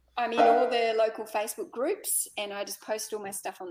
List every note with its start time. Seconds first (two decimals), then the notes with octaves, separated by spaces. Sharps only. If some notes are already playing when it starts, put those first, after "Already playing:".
0.38 A#4 B4 E5 F5 G5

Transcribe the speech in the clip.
I'm in all the local Facebook groups, and I just post all my stuff on